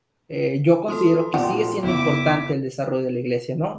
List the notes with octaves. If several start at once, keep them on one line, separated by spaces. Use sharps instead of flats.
F3 A4 C6 D#6
A#2 F3 F#4 G4 D5 C6
F#1 B3 E4 G5 D6